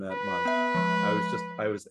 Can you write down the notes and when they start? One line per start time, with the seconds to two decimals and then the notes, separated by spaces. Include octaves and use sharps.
0.11 B4
0.45 B3 E5
0.75 F3 G#3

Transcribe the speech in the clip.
that month. I was just, I was